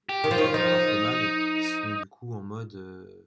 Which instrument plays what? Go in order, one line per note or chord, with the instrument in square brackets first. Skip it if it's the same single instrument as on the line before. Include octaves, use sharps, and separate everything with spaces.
[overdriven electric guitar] G4
[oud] D#3
[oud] F3 [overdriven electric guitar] F4
[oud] D#3
[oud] F3 [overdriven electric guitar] D#4